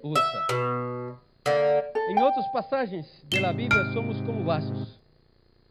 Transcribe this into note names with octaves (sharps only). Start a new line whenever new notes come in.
E5
B2
D3 A#3
A4
G5
G#2 C3 C7 E7 G7
F6 D7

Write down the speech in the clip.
usa. Em outras passagens da Bíblia, somos como vasos.